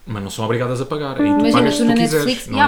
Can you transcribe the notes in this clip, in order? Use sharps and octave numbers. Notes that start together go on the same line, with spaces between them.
D4